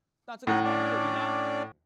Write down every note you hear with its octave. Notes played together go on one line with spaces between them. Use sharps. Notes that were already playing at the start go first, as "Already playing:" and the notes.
A2 C#4 D#4 D#5 F#5
C#4 D4 D5